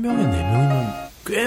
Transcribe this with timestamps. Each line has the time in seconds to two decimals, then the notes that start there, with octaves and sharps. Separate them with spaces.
0.09 C#3 F3 C#4 F5
0.24 F5
0.39 G#5
0.55 F5
0.70 D#5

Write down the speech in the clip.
명에 네 명이면 꽤